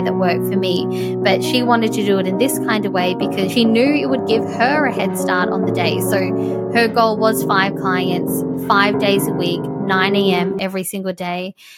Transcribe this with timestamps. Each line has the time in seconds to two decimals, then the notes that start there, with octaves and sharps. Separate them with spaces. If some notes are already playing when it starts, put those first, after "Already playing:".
Already playing: B2 F#3
0.12 B2
0.33 B2
0.56 F#3
0.78 B2
1.00 B2
1.22 B2
1.44 D#4
1.66 A#3
1.89 C3
2.10 C3
2.33 D#4
2.54 C3
2.76 C3
2.98 A#3
3.21 A1
3.43 A1
3.65 A1
3.86 A1
4.09 G2
4.31 A1
4.53 G2
4.75 A1
4.97 F#3
5.19 C#4
5.41 A3
5.63 A#2
5.85 F#3
6.07 C#4
6.29 A3
6.51 C#4
6.73 F2
6.95 F2
7.17 C3
7.39 D#3
7.61 C3
7.84 C3
8.05 D#3
8.28 F2
8.49 C3
8.72 C3
8.94 C#2
9.15 D#3
9.38 C#2
9.59 C3
9.82 G3
10.03 G3
10.26 F#3